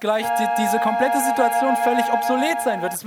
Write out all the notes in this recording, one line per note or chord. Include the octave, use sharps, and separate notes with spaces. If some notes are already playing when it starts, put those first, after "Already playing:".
A#3 G#5